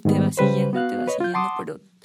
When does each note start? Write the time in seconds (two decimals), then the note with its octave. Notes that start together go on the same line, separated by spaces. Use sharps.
0.05 G#2 D#3 G3 B3
0.37 C#3 G3 B4 C5
0.73 B3 F#4 F5 F#6
1.08 B4 C#5 D#5
1.20 F4 G6
1.34 F#5 A5 C6 D6 D#6